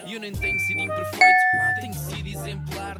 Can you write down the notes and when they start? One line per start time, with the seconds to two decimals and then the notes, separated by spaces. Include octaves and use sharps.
0.41 D7
0.88 D#5
1.21 F#5 A6